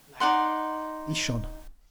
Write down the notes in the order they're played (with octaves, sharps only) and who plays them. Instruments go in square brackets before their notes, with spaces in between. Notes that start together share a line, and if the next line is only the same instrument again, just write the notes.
[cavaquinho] D#4 D5 F#5 C6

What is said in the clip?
Nein. Ich schon.